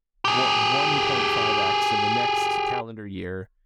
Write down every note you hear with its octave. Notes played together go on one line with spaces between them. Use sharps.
G4 G#4